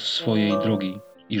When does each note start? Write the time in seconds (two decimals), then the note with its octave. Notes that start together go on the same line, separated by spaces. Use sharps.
0.20 E3
0.49 C#5 C#6 D6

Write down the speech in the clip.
swojej drogi i